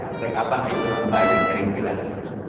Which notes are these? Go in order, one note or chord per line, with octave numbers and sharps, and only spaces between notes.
A#4
C#3 E3 G3 D5
E5